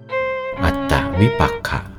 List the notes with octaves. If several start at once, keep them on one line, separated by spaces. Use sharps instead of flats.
C5
C#4
A#4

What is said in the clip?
อัตตวิปักขะ